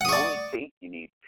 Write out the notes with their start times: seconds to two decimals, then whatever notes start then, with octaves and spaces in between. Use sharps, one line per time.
0.01 F#5
0.05 D#6
0.09 C#6
0.13 D5